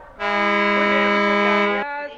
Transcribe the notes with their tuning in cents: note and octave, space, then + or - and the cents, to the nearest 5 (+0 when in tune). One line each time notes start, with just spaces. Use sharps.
G#3 -30 E4 +0